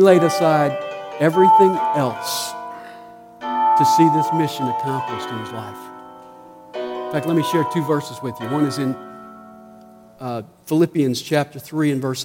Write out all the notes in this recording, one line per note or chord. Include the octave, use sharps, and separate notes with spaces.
D4 G4 D5
D5
C#5
C5
C5
B4
A#4
A4
A#4
A#3 C#4 E4 B4
C5
A#4
B4
B4
B3 D4 F4 A4
A4
A#4
A4
A4
A#4
B4
C5
C4 D#4 F#4 A4 B4
B3 D#4 F#4 B4
C5
C5
C5
B4
A4
A#4
A3 C#4 F#4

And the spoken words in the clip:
laid aside everything else to see this mission accomplished in his life. In fact, let me share two verses with you. One is in uh, Philippians chapter 3 and verse